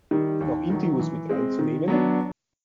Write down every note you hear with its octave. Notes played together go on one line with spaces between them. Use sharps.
D#3 G3
D#2
D#3 F#3
E3
G#3 C4
D#3
F#3 B3 D4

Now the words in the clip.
noch Interviews mit reinzunehmen.